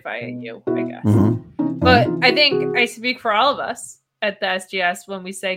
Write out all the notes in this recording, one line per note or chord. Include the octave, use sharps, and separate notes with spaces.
B2
B2 E4 F#4
C3 E3 D#4 F4
C3 E3 C#4 D#4
D4 E4
C3 E3 D#4 F4
E4 F#4
C3 E3 F#4 G#4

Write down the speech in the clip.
via you. I guess. Mhm. But I think I speak for all of us at the SGS when we say